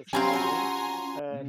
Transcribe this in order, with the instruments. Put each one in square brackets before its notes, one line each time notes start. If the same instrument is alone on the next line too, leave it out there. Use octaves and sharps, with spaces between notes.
[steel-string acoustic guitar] F#3 C#4 [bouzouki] G3 C4 F5 [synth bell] G#5 A#5 C6
[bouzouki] F3 F#4